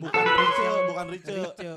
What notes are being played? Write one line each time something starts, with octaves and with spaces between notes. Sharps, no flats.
A4
B4
C6
C#5